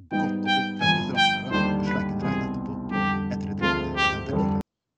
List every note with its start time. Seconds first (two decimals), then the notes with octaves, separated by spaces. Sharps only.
0.11 G#2 G3 B3 D#4 G5
0.47 G5
0.81 G1 G2 F3 G#5
1.17 G5
1.51 D#2 D3 G3 D4 G4 C5
1.86 B4
2.21 C2 B2 G3 C4 G#4
2.91 F2 D3 G3 G4
3.61 D2 D3 F3 G#3 C4 F4
3.97 G4
4.32 F2 D3 G3 D4